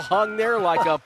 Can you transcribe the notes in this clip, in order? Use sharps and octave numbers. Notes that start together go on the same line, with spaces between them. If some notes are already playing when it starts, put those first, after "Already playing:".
Already playing: F#6
F6
D#6
A#5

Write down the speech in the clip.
hung there like a